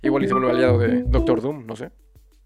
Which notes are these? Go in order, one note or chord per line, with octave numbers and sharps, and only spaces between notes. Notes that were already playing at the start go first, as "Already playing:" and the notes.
D#4
G3
D6
E4
G2
B3
A#1
E4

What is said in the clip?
Igual y se vuelve aliado de Doctor Doom, no sé.